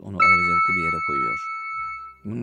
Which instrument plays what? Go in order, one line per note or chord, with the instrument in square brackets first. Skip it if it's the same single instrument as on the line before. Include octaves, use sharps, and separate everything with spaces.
[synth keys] E6 C#7